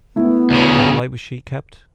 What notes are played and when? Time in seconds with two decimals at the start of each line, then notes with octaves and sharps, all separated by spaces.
0.16 A3 B3 E4
0.50 D2 C#3